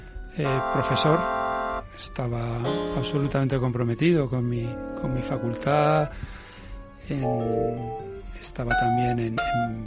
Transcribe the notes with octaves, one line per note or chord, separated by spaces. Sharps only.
A3 C4 G4 F5
F3 G#3 D4 F4
A#3 C#4 D#4 C5
C#5 E5
A4 C#5 D#5 F5 G5 G#5
E4 G4 A4 A#4 D5 F5
A4 G5
G4
F#5
F5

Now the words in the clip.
eh, profesor, estaba absolutamente comprometido con mi, con mi facultad, estaba también en,